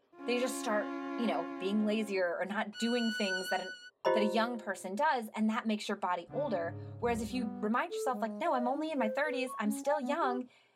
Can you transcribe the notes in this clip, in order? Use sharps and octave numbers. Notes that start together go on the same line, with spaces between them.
C#4 F4
F#6
F4 G4 C5 D#5 A#5 B5
D3 D4
G#2 C#3
C2 F#2
G3 B3
A4
G#3
D#5
D#4
C5
B4
C#6
C#4
G#5
B3
G4